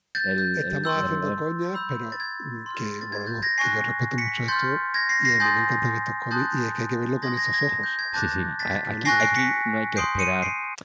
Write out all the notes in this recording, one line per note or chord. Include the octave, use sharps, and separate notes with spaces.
G6 A6
G6
C6 E6 G6
B5 E6 G6
A6
G#6
C6 F6
A6
G#6
G6 A6
G#6 A#6
G#5 C#6 F#6 A#6 C7
B6 C#7
C6 F6 G6 A6
G#6 A#6
A#6 C7
A#6 C7
G#5 C6 D#6 G6 A6
A5 C6 D#6 F#6 G6 A6
C6 D#6 G6 G#6 A#6
G#6 A#6
G#6 A#6
G6
G#6
A5 D6 F#6 G6 A6
A6 B6
G#5 C#6 F#6 A#6 C7
C7 D7
B6 C#7
C6 D#6 G6 C7 D7
C#7 D#7
C7 D7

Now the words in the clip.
El- Estamos el haciendo coñas, pero mm, que, volvemos, que yo respeto mucho esto y a mí me encantan estos cómics y es que hay que verlo con estos ojos. Sí, sí. Mm. Aquí, aquí no hay que esperar